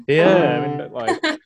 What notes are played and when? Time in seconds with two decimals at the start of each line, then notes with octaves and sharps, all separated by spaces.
0.18 G#3
0.25 E3
0.32 F3
0.39 D3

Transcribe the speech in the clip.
Yeah, I mean, like